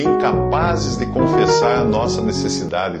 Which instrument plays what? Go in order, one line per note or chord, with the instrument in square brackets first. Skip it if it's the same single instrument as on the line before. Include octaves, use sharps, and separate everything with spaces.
[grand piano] G#3 F#4
B1
G#1
G#1
D#3 E4
F#4
D#3 A#4
G#4
F#1
F#3
C#3